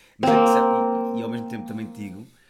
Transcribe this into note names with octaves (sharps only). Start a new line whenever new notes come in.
A#3 C4